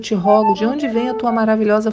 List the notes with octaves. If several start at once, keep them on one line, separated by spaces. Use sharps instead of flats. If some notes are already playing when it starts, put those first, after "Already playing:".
G5
A5
D4
E5
A4
F#5